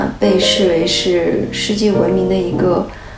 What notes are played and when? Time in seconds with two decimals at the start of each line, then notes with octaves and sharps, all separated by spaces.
0.23 G#1 G#2 F3 G#3 G#4 C5
0.42 C5 D#5
0.56 C5
0.61 A#4 D5
0.80 G#1 G#2 F3 G#3 A#4 D5
1.37 C2 C3 G3 A#3
1.94 C2 C3 G3 A#3 A#4 D5
2.51 F1 D3 F3 G#3